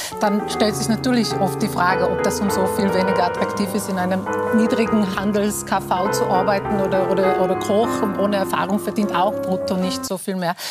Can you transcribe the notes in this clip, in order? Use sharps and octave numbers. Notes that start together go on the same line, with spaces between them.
F#3 A4
G#4
E2 G4
F#4 G#4
C#3
E2
G#4
C#3 G4 A4
E2
E2 A4 B4
E2 G#4 A#4
A#4
G#2 A4 B4
G3
A#4
B4
G3 A#4 C5
G#2 A#4 C5
G3
G#2
G#2 A4 B4
A4 B4
G#2
G#4 A#4
C#2 G#4 A#4
C#2
C#2
C#2
C5
C3 A4 B4
C3 G#4 A#4
C#2 G4 A4
F3 G4 A4
F3 F#4 G#4
G#2
F3 C4 D4
F3
F3
F3
F3 C#4
G#2 C#4
F#2 C#4
C4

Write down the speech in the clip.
dann stellt sich natürlich oft die Frage, ob das um so viel weniger attraktiv ist, in einem niedrigen Handels-KV zu arbeiten oder, oder, oder Koch ohne Erfahrung verdient auch brutto nicht so viel mehr.